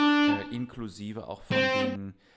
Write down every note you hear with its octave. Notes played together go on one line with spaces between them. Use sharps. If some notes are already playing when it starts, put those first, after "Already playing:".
Already playing: D4
C4